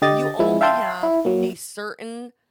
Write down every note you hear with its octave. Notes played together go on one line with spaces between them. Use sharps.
D3 G4 D#5 A6
F3 G#3 E4
E5 F5 G5 A5 C6
E4
F#3 A#3